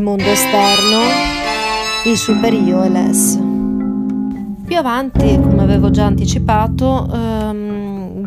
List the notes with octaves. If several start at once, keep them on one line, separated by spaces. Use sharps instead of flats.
C4 E4
D#6 F#6
D4 F4
A3 A5
E6
G#3 C4 F#4
C2 F2 C#4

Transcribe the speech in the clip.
mondo esterno, il superio e l'es. Più avanti, come avevo già anticipato, ehm,